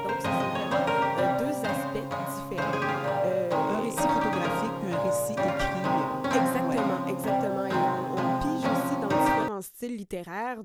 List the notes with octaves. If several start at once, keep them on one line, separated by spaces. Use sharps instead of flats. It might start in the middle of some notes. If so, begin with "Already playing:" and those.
Already playing: C#3 A#4
C5
C3 F3 G#3 D#5
D#5
C#5
C#3 G3 C5
A#4
G4
C3 G3
C#3 G#3 C5
C#3 G#3
C#3 G#3 C5
G#4
G4
F4
A#2 G3
C3 D#3 G#3
C#3 G3 D#4
C#4
G4
G#4
C#3 F3 G#3 A#4
A#2 G#3
C#3 G3 G4
F4
G4
C3 D#3 G#3
C#4
C3 F3 G#3 C4
C#3 F3 G#3
C3 G3
C3 D#3 G#3 C4
C3 F3 G#3
C3 F3 G#3 C#4
C3 D#3 G3 D#4
G4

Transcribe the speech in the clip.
Donc, ce sont vraiment euh, deux aspects différents. Euh, Un récit photographique puis un récit écrit. euh, Exactement, exactement. Et on, on pige aussi dans différents styles littéraires.